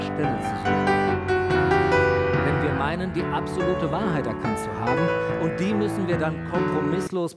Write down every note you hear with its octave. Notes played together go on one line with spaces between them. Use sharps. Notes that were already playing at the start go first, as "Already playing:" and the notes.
Already playing: A1 G2 D3 G3 B3 F#5
A1 G5
G5
G2 D3 G3 B3 F#5
G4
F#1 F#4
F#4
E2 C#3 F#4
G4
F#1 B4
E2 C#3
D2
D3 F#3 A3
D2 C#5
D3 F#3 A3
A1 A4
A2 E3 B4
C#5
B4
A1
A2 E3
E2
D3 F#3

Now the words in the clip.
Stelle zu suchen. Denn wir meinen, die absolute Wahrheit erkannt zu haben und die müssen wir dann kompromisslos